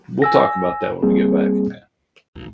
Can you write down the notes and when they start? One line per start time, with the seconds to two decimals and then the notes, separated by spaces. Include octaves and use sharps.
0.22 G#5 E6 A#6
1.03 G3 A#3 C4 G#4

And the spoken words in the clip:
We'll talk about that when we get back.